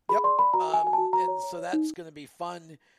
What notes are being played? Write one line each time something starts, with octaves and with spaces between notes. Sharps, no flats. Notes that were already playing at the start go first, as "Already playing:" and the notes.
G#4 B5
D5 C6
D5 B5
F#4 A#5
A4
G#5
F#4 G#5
A5
F#4
F#4 A#5
C#5
C#5
C#5
D#4